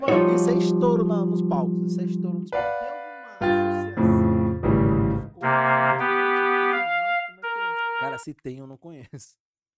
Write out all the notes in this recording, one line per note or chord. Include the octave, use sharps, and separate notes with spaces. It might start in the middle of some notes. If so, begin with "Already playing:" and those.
F3 G3 D#4 F4 F#4 C#5
B4 D5 F5 F#5
G2 F4 G5 A6
F2 A2 C#3
G#1 C#2 A2 C#3 E3 G3
C3 A#3
B3 G4
F5
A#4